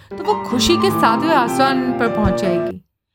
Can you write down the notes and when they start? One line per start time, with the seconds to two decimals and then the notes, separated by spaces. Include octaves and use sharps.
0.11 G3
0.25 A#5
0.30 G3 C6
0.51 A2
0.69 A2 D6
0.80 C6
0.89 E3 D6
1.04 A#5
1.08 C3 C6
1.28 F3 A5
1.48 C3 G5
1.66 F3 F5
1.87 A#2
2.06 F3 D5
2.25 A#2 D5
2.44 F3 E5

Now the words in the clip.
तो वो खुशी के सातवें आसमान पर पहुँच जाएगी।